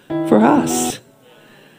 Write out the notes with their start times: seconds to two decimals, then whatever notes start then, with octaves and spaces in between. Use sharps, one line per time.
0.10 D#3 E4
0.40 E4
0.55 E2
0.70 F#4